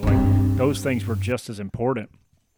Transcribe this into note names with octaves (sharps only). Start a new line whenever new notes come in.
G2 C4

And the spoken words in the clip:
Like those things were just as important.